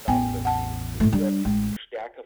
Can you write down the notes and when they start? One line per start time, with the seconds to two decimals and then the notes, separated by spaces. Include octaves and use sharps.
0.08 A1 E2 B3 G5 G#5
0.45 F#5 A5
1.00 A2 A3
1.12 G3 D4
1.45 A1 G#3